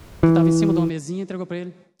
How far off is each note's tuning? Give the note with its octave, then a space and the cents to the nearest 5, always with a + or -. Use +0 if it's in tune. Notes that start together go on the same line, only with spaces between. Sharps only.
E3 -5